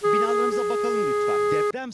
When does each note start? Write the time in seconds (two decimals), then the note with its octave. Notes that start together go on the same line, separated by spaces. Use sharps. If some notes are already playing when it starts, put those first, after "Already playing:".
0.04 G#4
0.27 G#4
0.51 G#4